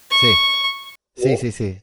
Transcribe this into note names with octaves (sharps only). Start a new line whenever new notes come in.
C#6